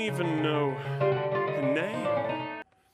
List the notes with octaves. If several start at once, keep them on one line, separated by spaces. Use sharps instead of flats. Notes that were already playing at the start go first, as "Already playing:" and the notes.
Already playing: D#4
C#3
A3
C#3
A3
C#3
C#3
G3 F4
D3 F#4
G3 F4
D3 D#4
D3
D3
F3 D#4
A2 D4
C#4
A3 D#4
A3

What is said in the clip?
even know her name.